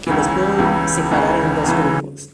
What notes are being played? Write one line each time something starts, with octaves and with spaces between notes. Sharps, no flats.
C#2 C#3 E3
C#2 C#3 E3
C#2 C#3 E3
C#2 C#3 E3